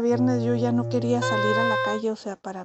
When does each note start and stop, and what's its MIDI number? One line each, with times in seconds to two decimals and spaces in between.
0.11 2.04 46
1.22 1.96 72